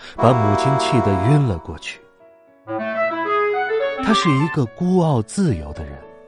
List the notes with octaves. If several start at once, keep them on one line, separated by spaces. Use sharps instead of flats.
G3 A#3 E4 F#4
A2
A3
E5
E4
G#4
F#5
A4
C#5
C4
G4
C6
A5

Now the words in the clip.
把母亲气得晕了过去。他是一个孤傲自由的人，